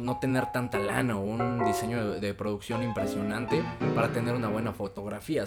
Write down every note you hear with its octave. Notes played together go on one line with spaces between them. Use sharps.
G#5
F#5 G#5
G4
G4 B4 C#5 F#5 E6
E4 F#4 G4 B4 F5 A5
C5 G#5
G#3 C4 D4 E5
E2 A#2 A5
B2 D3 D#3 F#3 G#3 B3